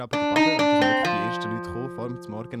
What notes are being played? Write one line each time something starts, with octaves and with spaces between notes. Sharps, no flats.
D4
D#4
D4
C4
F3